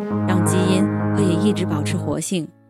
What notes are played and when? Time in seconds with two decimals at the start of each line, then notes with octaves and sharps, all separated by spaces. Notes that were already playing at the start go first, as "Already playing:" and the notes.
Already playing: G#3
0.10 G#2
0.29 G#2
0.46 D#3
0.65 G#3
0.82 G#2
1.00 G#2
1.17 D#3
1.36 G#3
1.54 G#2
1.71 G#2
1.90 D#3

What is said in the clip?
让基因可以一直保持活性，